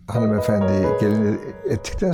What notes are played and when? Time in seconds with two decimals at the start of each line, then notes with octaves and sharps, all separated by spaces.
0.15 B4 D#5
0.38 B4 D#5
0.61 A#4 C#5
0.83 G#4 B4